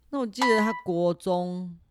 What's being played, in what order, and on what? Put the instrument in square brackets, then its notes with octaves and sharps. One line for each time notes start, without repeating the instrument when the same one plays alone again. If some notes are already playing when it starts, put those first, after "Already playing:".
[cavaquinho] B5